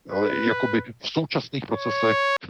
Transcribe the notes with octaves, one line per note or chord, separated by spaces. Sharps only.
B4
C#5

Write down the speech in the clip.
ale jakoby v současných procesech, v